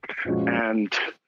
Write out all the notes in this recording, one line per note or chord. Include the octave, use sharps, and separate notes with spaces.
A#2 F3 G#3 C#4 F#4